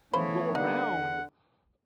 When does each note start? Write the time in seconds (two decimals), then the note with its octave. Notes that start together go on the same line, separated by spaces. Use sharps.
0.13 C#3 E3 A3 B3 C5 C#5 B5
0.55 D3 G3 A#3 B3 D#4 F#5
0.87 E2